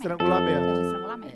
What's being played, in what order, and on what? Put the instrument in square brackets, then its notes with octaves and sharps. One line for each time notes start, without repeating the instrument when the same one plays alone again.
[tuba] F2 [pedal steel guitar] A4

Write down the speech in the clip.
estrangulamento. É um estrangulamento.